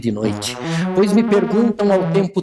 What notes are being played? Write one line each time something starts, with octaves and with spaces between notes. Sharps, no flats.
A#2
G#2
B2
E3
F#3
G#3
A#3
G#3
A#3
G#3
G#3
F#3
E3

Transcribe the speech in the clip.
de noite, pois me perguntam ao tempo